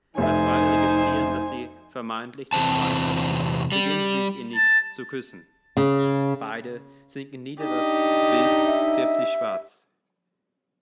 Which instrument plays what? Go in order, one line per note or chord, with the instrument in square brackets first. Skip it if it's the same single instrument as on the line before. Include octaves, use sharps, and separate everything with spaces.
[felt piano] F1 E5 [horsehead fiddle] D#4 [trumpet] C5 [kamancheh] G#5
[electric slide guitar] E2 C3 E3 C4 A5
G3
[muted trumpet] A5
[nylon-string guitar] C#3
[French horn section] D4 D#4 [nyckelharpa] G4 D#5
[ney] E5